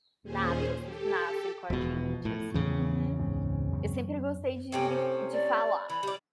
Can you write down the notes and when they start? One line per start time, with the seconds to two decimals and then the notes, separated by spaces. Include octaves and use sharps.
0.23 D#2 A#2 C#4 G#4 C5
0.77 G4 A4
1.70 E1 B2 F3
2.25 A2
2.54 E2 A2 C#3 E3 F3
3.19 C#2 G#2 C4
3.72 F#2 C4 C#4
4.72 A2 C3 C#4 G5
4.91 C5
5.33 D5
5.90 E3 B5
6.03 G3 D5